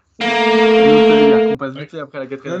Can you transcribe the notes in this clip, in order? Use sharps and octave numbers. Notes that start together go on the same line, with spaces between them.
A3 A#3